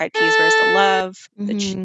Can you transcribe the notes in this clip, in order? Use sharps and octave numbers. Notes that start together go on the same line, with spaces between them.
A4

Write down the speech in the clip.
Eyed Peas, Where's the Love, the, ch- Mhm.